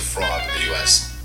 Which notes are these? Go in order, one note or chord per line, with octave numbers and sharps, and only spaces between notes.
C5
F#5
F5
C#5
F#4